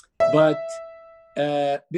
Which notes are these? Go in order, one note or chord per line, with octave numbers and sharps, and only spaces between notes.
E5